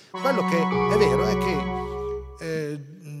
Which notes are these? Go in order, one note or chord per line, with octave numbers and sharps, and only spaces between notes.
F#3 B5 C#6
C2 G#4 D6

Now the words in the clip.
Quello che è vero è che eh,